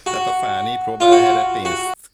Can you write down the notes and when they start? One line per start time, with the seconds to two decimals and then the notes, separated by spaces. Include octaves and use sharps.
0.06 F#4
1.00 F4
1.12 F#4
1.65 F#4